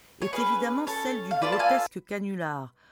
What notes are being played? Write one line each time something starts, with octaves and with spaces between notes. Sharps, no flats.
C#5
C#4 G#4 B4
A4 C#5
F5
B3 F4 A4 B4 D5
A5
F5 G#5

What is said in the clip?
est évidemment celle du grotesque canular,